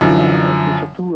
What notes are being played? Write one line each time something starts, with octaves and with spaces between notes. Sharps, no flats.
F#2 D3 E3 F3